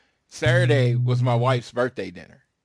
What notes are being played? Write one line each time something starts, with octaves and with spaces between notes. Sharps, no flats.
B2